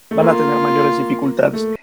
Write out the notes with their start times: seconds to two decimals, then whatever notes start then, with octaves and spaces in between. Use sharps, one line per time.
0.11 A3
0.21 A#3 F4
1.53 A3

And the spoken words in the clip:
van a tener mayores dificultades.